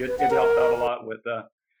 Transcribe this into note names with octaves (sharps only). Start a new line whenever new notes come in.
B4
F#5
A#4
A#4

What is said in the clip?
It, it helped out a lot with uh,